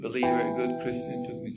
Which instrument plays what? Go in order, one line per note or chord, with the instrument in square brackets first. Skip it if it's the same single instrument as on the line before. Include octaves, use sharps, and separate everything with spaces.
[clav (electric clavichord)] E3 [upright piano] G5